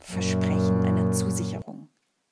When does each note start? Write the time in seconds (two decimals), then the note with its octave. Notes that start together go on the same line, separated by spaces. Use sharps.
0.12 F#2 A#2